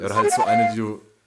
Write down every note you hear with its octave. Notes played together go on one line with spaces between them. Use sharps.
C6
G#4
F#5
A5
F5